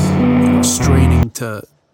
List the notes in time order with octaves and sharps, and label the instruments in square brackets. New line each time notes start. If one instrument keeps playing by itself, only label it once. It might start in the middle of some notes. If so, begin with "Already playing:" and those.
Already playing: [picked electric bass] F#2 D3
B3
E2 B2